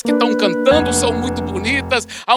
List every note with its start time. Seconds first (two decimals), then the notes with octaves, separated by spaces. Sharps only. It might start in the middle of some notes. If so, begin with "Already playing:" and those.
0.05 A#3 D4 B4
0.71 F1 F#5 G#6